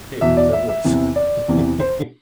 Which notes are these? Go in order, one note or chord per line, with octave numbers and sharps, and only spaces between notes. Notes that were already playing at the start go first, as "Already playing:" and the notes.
E2 B2 E5
D5
E5
E5
E2 C3 E3
D5
E2 C3 E3
C5